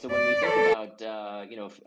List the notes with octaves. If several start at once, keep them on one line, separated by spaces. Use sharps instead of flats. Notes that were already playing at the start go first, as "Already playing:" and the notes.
D5
A4